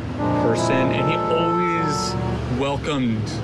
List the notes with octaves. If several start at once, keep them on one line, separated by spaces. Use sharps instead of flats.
A#2 F3 G#3 D4
E4
A4
A#2 F#3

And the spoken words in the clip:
person, and he always welcomed